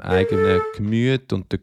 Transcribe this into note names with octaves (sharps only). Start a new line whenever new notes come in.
A#4
A4